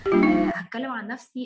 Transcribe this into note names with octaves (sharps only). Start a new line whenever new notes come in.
G4
G3 A#3 D4 F4
D#4